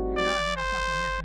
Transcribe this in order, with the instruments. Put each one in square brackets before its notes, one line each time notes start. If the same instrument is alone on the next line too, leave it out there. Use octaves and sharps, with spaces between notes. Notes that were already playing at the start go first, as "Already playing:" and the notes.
Already playing: [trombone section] A2 G3 C4 D#4 F#4
[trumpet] D5
C5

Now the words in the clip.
se nalazi na svakom mjestu